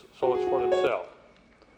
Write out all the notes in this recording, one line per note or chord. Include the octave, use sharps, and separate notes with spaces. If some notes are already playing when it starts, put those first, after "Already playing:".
F#4
G#4
F#4
F#4
C#5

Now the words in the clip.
so it's for themselves.